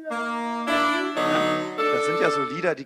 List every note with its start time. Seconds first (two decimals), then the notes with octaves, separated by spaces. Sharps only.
0.10 A#3
0.67 D4 E4
1.16 D3 F#3 B3 D#4
1.78 D4 A4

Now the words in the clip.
love you. Das sind ja so Lieder, die